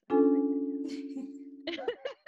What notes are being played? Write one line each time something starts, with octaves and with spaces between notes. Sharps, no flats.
C#4 D4 F4 A4 G#5